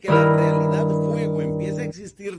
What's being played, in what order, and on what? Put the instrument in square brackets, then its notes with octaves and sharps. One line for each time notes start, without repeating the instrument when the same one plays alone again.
[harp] G2 D#3 E4 A#4